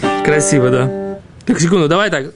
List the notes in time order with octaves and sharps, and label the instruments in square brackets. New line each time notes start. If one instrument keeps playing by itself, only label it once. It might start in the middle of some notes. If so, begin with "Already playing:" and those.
[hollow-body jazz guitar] G3 D4 G4